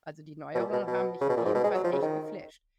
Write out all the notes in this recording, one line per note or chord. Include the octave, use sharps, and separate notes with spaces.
B2
A#2
B2
B2
C#3
B2
A#2
G#2
B2
G#3
F#3
F3
C#3
D#3